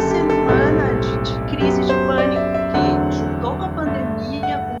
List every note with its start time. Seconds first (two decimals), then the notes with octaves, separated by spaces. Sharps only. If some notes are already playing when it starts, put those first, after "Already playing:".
Already playing: F#1 F#2 D3 G4 A4
0.11 G4
0.30 A4
0.49 B1 A2 G3 C4 A4
1.60 F#2 F#3 B3 G4
1.89 C5
2.18 D5
2.36 E5
2.54 E5
2.74 E2 D3 F#3 A3 C4 F#5
3.86 G2 D3 A3
4.43 F#5